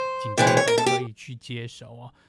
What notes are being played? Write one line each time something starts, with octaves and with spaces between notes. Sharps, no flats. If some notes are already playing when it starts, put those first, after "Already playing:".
Already playing: C5
C3 E3 G#3 D5
C#5
C#5
A#4
A4
G4